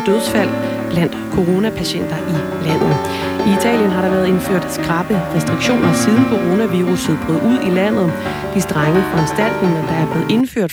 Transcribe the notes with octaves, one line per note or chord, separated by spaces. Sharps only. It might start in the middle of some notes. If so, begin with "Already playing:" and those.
Already playing: A#3 A4
F#3
D4
A2
C4
A2
D4
F#3 C4
A2
A2
A2
D#3
D#3
G3
D#3
D#3 D4
F#2
D4
F#2
F#2
F#2 A4
G4
F#2 A4
F#2
F#2
A3 A4
A4
F#3 G4
F#4
F#2 D#4
F#2 D4
D#2 D#4
F#3 A#3
C4
D#2 D#4
D4
F#3
D#3 D#4
D#3
D#2 D4
D#3
A#3
A#2 C4
A#3 D4
C4
A#2 C4
A#3
A#2
A#2 C4
G3
A#3
A#2
A#3 C4
G2
C4
A#3
D4
G2
F#4
F#3 D#4
A#3
F#3
G2
D2
G3
D2
D2
D#4
D2 F#4
D2
A4
D2
A#4
G3
D#3 A4
C3
A4
A3
D#3 A#4